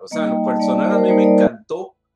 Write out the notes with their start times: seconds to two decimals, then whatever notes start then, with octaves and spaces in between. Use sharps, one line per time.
0.11 G3 A#3 D#4 D#5
0.28 G5
0.44 A5
0.60 G3 A#3 D#4 D5
0.84 C5
0.91 A#4
0.98 C5
1.08 G3 A#3 D#4 C5
1.24 D5